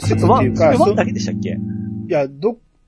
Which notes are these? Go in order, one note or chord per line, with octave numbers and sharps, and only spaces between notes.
G#1 F#2 A2
E3 G3